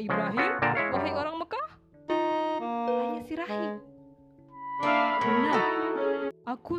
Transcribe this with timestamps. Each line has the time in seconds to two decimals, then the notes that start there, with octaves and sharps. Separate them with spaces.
0.09 C#3 F3 G#3
0.37 B3 C#4 F4 F#4 A4
0.62 A#2 D3 A#3 G5 A5 A#5
0.75 G#3 E4 C#5 F5
0.93 F#2 G3
2.10 D#4 F4
2.61 A#3
2.88 B4
3.49 G#3
4.51 B5
4.83 A#3 D4 E4 E5 F5
5.21 B2 A3 A#4 C#5
5.53 D#4 E4 F#4 A4 A#5
5.96 C#4 G#4